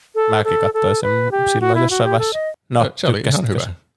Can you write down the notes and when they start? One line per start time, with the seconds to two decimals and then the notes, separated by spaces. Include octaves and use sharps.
0.15 A4
0.44 A4
0.74 A4
1.03 B4
1.31 G4
1.61 F#4
1.75 E4
1.90 F#4
2.04 G4
2.19 A4
2.33 D#5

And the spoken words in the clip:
mäkin katsoin sen silloin jossain vaiheessa. No, se, oli ihan hyvä.